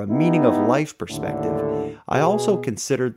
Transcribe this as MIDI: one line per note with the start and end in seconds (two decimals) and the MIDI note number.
0.10 0.80 59
0.10 0.80 63
0.10 0.80 64
0.10 0.80 67
1.10 1.91 39
1.10 1.91 45
1.10 1.91 50
2.13 2.65 47
2.13 2.65 68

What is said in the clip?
a meaning of life perspective, I also considered